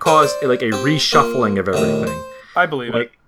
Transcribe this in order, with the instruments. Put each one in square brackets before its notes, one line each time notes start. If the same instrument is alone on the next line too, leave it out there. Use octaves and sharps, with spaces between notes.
[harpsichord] A#4 C5 C#5 G5 G#5
C5 D5
C4 G4
A#3 F4
A#1 D#2 A2 E5 A#5
C5